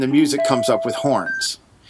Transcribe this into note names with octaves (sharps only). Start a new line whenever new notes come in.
D4
E5
G6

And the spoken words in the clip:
the music comes up with horns,